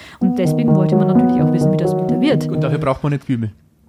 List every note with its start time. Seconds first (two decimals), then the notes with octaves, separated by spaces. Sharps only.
0.21 B3
0.45 D#3
0.68 D#3
0.92 F#3
1.15 B3
1.39 D#3
1.61 D#3
1.84 F#3
2.08 B3
2.31 D#3
2.54 D#3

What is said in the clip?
Und deswegen wollte man natürlich auch wissen, wie das Wetter wird. Und dafür braucht man eine Zwiebel.